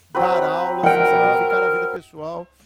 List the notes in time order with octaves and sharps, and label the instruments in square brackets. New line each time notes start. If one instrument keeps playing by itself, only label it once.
[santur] F#3 C4 B4
[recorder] A#4 [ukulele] F#5 G5